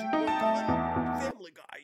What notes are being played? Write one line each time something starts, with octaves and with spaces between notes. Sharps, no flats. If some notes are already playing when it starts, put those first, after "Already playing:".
Already playing: A3 G5
D#4
A5
A3
E2
E2